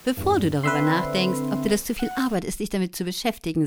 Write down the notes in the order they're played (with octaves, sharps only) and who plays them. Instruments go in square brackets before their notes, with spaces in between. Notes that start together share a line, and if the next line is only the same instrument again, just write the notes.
[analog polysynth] E2 G2
[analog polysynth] D3 C4 [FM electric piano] B4 E5 C6
[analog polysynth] F#5